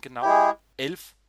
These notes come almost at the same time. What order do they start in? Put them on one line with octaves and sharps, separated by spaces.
G4 E4 G#3 G#4